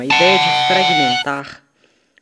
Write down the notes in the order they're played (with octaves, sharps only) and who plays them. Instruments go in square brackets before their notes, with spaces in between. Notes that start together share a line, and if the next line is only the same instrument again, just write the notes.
[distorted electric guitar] F#5 A5